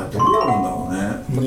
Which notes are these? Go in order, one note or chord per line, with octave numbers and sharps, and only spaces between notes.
C6
C#6
E5
B5
F#5